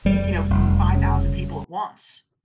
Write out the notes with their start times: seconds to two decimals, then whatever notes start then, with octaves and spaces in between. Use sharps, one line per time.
0.05 F1 G3
0.50 F1
0.95 C#3